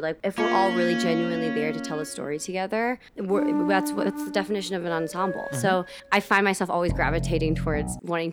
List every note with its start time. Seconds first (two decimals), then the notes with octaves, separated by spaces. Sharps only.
0.38 A#3 C#4 F4 C#7
3.31 D4
4.86 D5
5.16 C#5
6.88 F1
7.73 B1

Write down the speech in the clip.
like if we're all really genuinely there to tell a story together that's what that's the definition of an ensemble. Mm-hmm. So I find myself always gravitating towards wanting